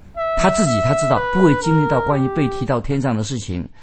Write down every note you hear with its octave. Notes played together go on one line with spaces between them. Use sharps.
E5
E5
B4
A#4
G4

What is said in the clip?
他自己他知道不会经历到关于被提到天上的事情。